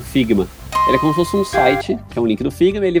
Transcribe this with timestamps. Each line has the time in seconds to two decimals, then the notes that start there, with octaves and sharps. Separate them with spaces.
0.72 D#5 C6
1.53 G4 F5 G#6